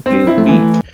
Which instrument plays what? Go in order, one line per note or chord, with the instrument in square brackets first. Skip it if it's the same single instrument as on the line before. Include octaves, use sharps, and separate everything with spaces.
[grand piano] C4
E4
[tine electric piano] A3
[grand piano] E3